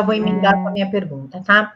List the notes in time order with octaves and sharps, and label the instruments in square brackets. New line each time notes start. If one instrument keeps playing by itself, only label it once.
[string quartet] F#3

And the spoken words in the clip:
vou emendar com a minha pergunta, tá?